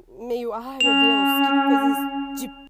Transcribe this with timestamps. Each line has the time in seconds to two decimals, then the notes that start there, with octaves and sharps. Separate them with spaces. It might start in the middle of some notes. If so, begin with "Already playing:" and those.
0.81 C#4 F7